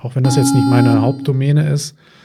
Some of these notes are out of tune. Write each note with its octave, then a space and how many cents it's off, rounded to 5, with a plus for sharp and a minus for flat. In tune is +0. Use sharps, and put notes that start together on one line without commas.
C#4 -5